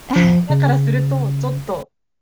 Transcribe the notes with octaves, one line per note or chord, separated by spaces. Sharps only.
F3
C#3